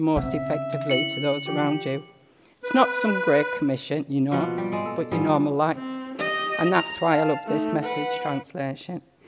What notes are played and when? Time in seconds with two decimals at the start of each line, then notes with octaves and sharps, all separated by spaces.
0.16 C#3 C4 C5 E5 F#5
0.90 E4 C#7 F#7
1.46 E3 F3 F4 G4
2.63 B4
4.31 B2 F3 A#3 F#5
4.58 G3 G4
4.72 G#3 D5
4.85 A4
5.11 D3 F3 G3 G#4
5.74 C4
6.18 G4 D#5
6.75 A#5
7.07 F5 A5
7.46 A3 D#4
7.82 B4 F#5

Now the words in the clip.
most effectively to those around you. It's not some great commission, you know, but your normal life. And that's why I love this message translation.